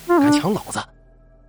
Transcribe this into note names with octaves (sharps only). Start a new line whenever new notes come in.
F4
C#4
D4